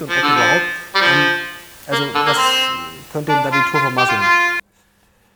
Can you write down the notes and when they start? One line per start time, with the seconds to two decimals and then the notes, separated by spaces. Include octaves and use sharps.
0.09 F3
0.23 D3
0.36 F3
0.95 G3
1.01 F3
1.93 A#3
2.15 D3
2.27 A#3
2.38 C4
3.29 D4
3.52 F4
3.75 F4
3.98 G4
4.09 F4
4.21 F4